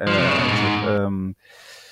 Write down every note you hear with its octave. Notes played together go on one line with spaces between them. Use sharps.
F3
C3
C#3
B2
G#2